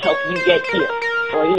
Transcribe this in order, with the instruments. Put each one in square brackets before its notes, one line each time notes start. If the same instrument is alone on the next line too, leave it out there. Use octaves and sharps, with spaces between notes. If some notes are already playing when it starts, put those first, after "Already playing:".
[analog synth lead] C#5
C5
C5
A#4
C5
A#4
A#4
G#4